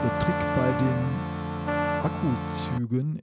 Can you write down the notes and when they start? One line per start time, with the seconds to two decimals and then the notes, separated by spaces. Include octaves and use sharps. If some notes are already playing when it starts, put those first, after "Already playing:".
Already playing: F2 D3 A3 D4
1.67 D4